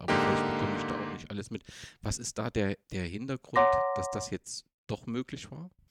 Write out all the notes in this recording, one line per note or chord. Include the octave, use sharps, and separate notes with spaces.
G#2 D3 A#3 D#4 G4
C#5 F#5 A#5 C6 D6 A#6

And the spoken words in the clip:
Aber vielleicht bekomme ich da auch nicht alles mit. Was ist da der, der Hintergrund, dass das jetzt doch möglich war?